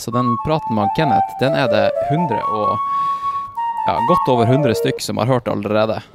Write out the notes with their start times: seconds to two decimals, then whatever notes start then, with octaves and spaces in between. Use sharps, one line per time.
0.12 C#6
0.25 C#6
0.39 A5
0.80 G5
0.89 A5
1.03 F5
1.08 G5
1.46 E5
1.65 D5
1.75 C#5
1.84 D5
1.95 E5
2.04 F5
2.17 A5
2.30 A#5
2.42 C#6
2.62 C#6
3.57 A#5
3.77 A5
3.96 A#5
4.08 C#6
4.21 A5
4.34 F5
4.47 E5
4.59 D5
4.72 A#4